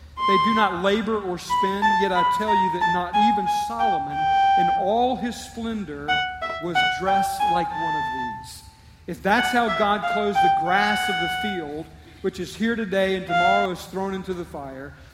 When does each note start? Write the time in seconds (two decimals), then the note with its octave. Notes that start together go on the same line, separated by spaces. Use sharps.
0.19 C6
1.49 B5
1.83 A5
2.15 B5
2.47 A#5
2.81 A5
3.14 G#5
3.46 G#5
3.79 G5
4.12 G5
6.08 F#5
6.42 E5
6.75 F#5
7.07 G5
7.40 G#5
7.72 A5
9.37 F#5
9.69 E5
10.03 F5
10.35 G5
10.68 F#5
13.30 F5